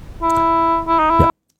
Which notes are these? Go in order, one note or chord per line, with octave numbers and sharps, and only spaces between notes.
E4
E4
D#4
E4